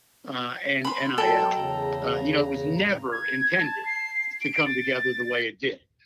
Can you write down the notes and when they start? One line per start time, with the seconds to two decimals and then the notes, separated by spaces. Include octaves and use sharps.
0.84 B5 C6
1.18 B2 F#3 A4 G5
1.55 E2 C#3 A#5
3.12 G#6
3.60 A5
3.85 C7
4.41 D7
4.66 A6